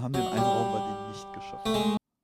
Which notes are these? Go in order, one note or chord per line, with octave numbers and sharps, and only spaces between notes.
F#3
G3
A3
G#3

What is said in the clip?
haben den einen Raum bei denen nicht geschafft.